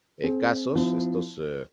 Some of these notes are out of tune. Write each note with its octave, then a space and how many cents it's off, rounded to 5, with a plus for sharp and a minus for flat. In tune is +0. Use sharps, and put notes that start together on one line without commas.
C4 +10 G#4 +40
F3 +0 C4 -45 E4 +0